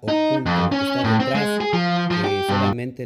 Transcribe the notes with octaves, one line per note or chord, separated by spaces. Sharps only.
D#4
F2
C#4
A2
C4
G#3
G#4
F3
F3
G4
G2